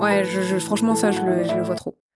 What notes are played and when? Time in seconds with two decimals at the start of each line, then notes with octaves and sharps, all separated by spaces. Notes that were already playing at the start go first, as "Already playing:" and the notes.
Already playing: A2 E3 A5
0.10 E3 B4 B5
0.31 A2
0.51 E3
0.71 A2
0.90 E3 A4 A5
1.03 F#4 F#5
1.10 A2
1.16 F#5
1.27 E3 E5
1.38 D5
1.49 A2 E4 E5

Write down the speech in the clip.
Ouais, je, je- franchement ça je le, je le vois trop.